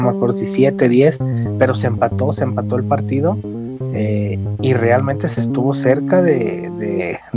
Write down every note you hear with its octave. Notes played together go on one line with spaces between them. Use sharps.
G3
F3
C#3
C3
C3
A#2
G#2
G2
G2
G#2
G#2
G#2
A#2
C3
C3
G#2
G2
G#2
G#2
G#2
A#2
A#2
C#3
F3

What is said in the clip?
me acuerdo si 7, 10, pero se empató, se empató el partido eh, y realmente se estuvo cerca de,